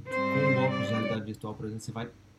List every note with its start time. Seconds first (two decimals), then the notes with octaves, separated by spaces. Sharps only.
0.10 G#2 G3 C4 C5
0.70 D5